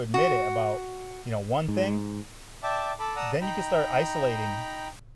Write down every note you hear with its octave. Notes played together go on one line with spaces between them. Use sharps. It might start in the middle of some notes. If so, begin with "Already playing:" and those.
F#4
G#2
D5 E5 G5 A5 D6
A4 A5 B5 D6
D5 F#5 A5 A#5 D#6 E6
D#4 G5 A#5 B5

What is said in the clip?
admit it about you know one thing, then you can start isolating,